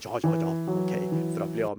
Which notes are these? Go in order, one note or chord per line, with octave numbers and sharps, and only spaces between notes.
E3
F#3
E3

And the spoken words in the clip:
ja, ja, ja, okej, okay, för att bli av